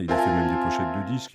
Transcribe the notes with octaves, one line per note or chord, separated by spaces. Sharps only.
C4 F4 A#4 E5 G#5 A5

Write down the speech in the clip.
Il a fait même des pochettes de disques.